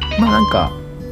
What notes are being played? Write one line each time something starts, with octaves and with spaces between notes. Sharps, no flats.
B5
D#5
A#5
C6